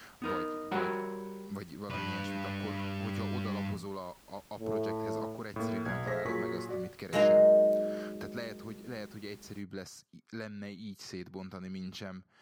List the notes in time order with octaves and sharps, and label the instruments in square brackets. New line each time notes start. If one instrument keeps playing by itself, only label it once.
[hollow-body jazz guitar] B3 D#4 A#4
G3 F#4 G4 A#4 C#5 F#5
[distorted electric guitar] G2 B4
[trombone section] A2
[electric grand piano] A2 A#3
B1 G#6
A3 G#4 C5 A#6 B6
A#2 F#3 G#4 C#6 B6
F#4 D5
[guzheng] F#3 G#3 A#3 D#4 A#5